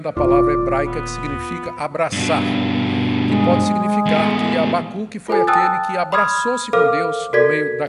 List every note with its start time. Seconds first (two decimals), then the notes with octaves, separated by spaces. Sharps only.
0.17 D#1 F4 D5
0.86 B3
2.12 G2 B2
3.26 G#3
4.06 E2 A2
5.28 F4 A4 C5 G#5
5.47 G5 A5 D#6 E6 F#6 A6
6.12 B5 C6 D#6 F6 G#6
6.73 A4 A#4 C5 F5 D6 F6
7.33 F#4 A4 A#4 D5 G#6 B6